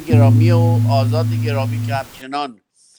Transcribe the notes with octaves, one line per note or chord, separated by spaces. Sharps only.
A2 B3